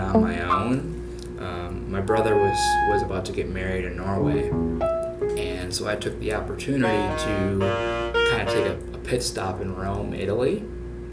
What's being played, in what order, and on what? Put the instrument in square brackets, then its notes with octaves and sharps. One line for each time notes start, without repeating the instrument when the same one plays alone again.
[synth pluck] A3
C6 D6 E6
[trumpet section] G#5
[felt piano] D2
G#4
E2
E5
G#4
[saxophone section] F#3
D#3
A#2
A#4
A#2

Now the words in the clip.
on my own. Um, my brother was was about to get married in Norway, and so I took the opportunity to kind of take a, a pit stop in Rome, Italy.